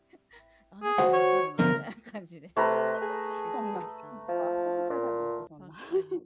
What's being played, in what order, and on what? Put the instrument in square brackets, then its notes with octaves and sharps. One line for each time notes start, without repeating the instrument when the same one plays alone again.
[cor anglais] G#4
[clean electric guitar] F#4 C5 F#5
[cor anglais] C#5
[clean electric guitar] D3 F3 B3 [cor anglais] A#4
[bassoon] C3 [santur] A3 B4 A#5
[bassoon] G#4
F3
A#2